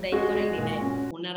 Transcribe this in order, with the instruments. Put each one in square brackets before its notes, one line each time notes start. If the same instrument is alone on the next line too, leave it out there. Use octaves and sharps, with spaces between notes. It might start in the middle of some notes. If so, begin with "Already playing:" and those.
[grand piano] G#3 [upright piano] F#4
[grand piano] G#3
A#2
C#4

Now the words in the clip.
date con el dinero, una